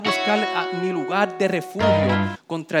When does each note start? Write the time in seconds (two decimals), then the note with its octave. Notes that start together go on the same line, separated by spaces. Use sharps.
0.06 E4 F#4 C#5
1.80 G2 A#4 D#5
2.09 E4 F4